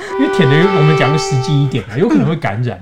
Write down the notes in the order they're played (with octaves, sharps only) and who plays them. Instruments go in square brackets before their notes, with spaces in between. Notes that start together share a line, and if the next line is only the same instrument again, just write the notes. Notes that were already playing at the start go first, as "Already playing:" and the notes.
[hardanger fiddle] G4 [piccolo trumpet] B4
[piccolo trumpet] A4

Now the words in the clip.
因为舔的，我们讲个实际一点啊，有可能会感染。